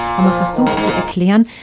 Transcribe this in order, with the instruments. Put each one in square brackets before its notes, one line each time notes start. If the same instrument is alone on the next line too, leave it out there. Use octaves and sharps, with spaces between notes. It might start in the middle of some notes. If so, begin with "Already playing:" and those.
Already playing: [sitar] A#2
[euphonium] F3
D#3
[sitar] G#2
G#2
A#2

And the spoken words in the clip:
haben wir versucht zu erklären,